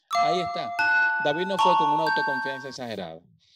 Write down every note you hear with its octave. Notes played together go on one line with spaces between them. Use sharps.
F5 D6 E6
A5 F#6
A5 A#5 C#6
G6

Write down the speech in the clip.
Ahí está. David no fue con una autoconfianza exagerada.